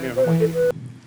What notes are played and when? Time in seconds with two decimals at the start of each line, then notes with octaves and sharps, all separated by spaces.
0.16 C5
0.24 E3 B4
0.40 A4
0.53 B4